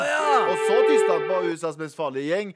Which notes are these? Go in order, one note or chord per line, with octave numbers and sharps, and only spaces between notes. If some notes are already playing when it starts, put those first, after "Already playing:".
G4 A4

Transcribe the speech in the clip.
Oh, ja! Og så tysta han på USAs mest farlige gjeng.